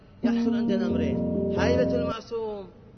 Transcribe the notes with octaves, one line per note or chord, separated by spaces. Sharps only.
A#3
A#3
G3
F2
F2
G3
F2
F2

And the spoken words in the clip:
يحصل عنده الأمرين هيبة المعصوم